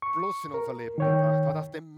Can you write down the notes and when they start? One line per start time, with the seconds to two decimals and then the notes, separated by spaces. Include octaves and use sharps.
0.02 C#6
0.54 A#4
0.98 D#3 C#5 G5